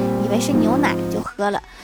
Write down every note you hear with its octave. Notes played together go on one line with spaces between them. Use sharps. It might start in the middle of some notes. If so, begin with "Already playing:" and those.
Already playing: A#2 G3 C4 G4
G#2 F3 C4 D#4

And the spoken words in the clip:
以为是牛奶就喝了，